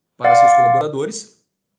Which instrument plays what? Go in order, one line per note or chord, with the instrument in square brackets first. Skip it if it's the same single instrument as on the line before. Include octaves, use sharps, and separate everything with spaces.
[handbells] D5 F5 F#5 C6 A6